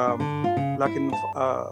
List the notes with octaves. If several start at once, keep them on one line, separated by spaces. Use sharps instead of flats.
D4
D3
F4
C#3
E4
A5